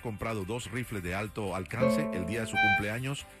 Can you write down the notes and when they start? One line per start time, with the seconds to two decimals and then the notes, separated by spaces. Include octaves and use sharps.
1.80 A3 C5 C#5
2.55 G5